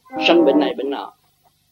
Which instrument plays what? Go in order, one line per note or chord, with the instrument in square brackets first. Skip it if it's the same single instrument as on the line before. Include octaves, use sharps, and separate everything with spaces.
[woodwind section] C4
[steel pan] D#4
[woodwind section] F#3
[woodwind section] A3 [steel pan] D#4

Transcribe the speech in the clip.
Sanh bệnh này bệnh nọ.